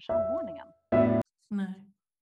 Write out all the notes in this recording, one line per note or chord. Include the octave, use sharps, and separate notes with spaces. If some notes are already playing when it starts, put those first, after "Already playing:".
E5
A2 F#3 B3 D4 E5